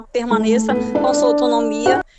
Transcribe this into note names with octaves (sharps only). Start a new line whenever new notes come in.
A3 A4
B3 B4
D4 D5
F#4 F#5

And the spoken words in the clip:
permaneça com sua autonomia